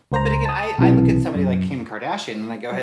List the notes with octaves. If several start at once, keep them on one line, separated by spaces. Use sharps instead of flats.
C#2 C5 A#5
A5 D#6
B1 C3 E3
F#2